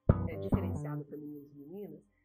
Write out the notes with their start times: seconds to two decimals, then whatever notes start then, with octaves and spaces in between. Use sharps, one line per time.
0.09 B1 F#2 E3 B3
0.31 G2
0.52 F#2 F#3 G3 B3
0.75 D3